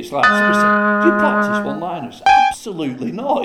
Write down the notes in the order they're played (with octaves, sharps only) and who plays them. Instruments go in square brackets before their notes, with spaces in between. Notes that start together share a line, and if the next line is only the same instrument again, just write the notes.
[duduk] G#3 [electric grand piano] D#6 F#6 A6
[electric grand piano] G5 G#5